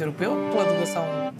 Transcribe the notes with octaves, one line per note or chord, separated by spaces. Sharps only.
G3 D4
D5
C4